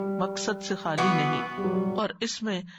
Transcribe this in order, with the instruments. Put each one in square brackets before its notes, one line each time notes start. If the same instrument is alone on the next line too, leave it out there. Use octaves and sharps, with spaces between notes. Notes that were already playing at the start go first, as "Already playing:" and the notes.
Already playing: [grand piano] G3
[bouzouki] E3 B3 F#4
[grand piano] G3
F#3
G3